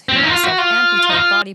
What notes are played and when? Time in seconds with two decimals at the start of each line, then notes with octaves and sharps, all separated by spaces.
0.09 C4
0.16 C#4
0.23 D#4
0.30 F4
0.43 F#4
0.58 F4
1.09 D#4
1.15 F4